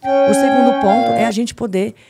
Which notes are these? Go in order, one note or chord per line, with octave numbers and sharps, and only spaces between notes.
C#4 G5
A#2 F5